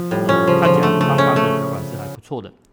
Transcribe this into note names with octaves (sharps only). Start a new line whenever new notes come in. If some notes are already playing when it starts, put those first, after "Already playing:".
Already playing: F3
A2 G3
F3 C#4
C#3 F3
F3
D3
A3
C#3 A3
C#4
A3